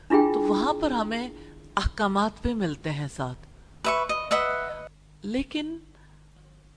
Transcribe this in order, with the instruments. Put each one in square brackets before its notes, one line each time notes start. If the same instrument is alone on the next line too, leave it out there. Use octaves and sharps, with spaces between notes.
[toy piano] D4 E4 F4 G#4 G5
[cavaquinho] B4 E5 C#6
D#5
B4 D#5 E5 F#5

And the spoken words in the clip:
تو وہاں پر ہمیں احکامات بھی ملتے ہیں ساتھ۔ لیکن